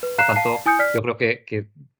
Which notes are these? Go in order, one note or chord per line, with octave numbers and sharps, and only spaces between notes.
B4
F5 A#5 F#6 C7 E7
F5 A5 C7
E4 G#5 D#6 G6 C#7
D5 F6 B6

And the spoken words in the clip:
Por tanto, yo creo que,